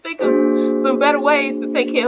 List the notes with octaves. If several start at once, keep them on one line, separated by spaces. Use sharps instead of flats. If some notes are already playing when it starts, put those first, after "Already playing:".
A#3 D4 F#4 G#4 C5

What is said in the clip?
think of some better ways to take care